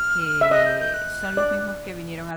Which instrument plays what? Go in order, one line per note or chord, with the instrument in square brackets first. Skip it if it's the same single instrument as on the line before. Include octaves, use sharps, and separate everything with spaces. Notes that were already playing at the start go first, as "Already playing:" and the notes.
Already playing: [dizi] F6
[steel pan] E5
[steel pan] D#5 [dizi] F#6
[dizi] G6
G6
F#6
[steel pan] D5